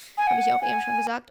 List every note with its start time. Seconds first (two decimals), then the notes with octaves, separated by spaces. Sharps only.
0.18 G#5
0.27 F#5
0.62 G#5